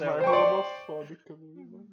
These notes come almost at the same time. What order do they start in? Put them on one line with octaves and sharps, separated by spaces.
C5 G5 C#6 C6 D5